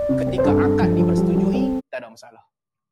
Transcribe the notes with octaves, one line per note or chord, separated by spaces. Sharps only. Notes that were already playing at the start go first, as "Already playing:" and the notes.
Already playing: D5
C3
C4
C5
G2 A4
G2
F3
F3
G3
G3
C4